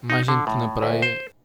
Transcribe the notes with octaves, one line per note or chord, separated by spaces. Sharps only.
D#4
D3
A2
D2
C5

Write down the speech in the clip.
Mais gente na praia,